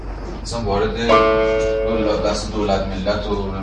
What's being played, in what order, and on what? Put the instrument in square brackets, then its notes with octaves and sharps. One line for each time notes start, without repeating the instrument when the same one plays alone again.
[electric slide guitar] A4 C#5 [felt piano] E5 C6 D6